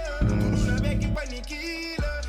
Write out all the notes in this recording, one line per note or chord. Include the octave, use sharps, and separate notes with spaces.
A#1 G#2